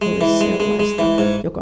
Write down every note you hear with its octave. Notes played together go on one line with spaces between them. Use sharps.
G#3
E3
G#3
G#3
G#3
E3
G#2